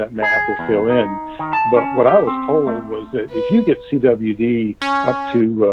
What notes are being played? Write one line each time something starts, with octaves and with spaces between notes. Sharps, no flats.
G#4
E2
D#4
D#3
A5
C#4
G4
C4
A3
B4
C#4